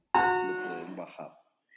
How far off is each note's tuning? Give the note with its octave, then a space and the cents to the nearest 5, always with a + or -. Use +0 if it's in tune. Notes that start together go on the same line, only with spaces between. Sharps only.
F#4 -20 A#5 -35